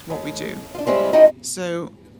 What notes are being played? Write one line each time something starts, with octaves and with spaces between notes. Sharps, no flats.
D#2
D4 F4
G3 G#3 C4 C#4 E4 G4
D#4 E4 F#4 A4 D#5 G5